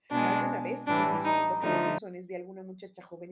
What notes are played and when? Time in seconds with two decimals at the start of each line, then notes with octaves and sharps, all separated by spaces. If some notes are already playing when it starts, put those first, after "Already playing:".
0.11 B2 D4
0.16 G#3
0.87 A2 E3 G3 D4
1.25 D#4
1.62 D3 F3 A3 D#4